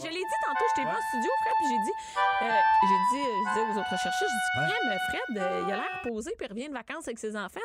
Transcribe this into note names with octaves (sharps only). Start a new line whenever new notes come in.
A5
C5 F#5 A5
B4 D5 G5
A5
B5
B5
C5 F#5 A5
F#5
G4
G4
F#4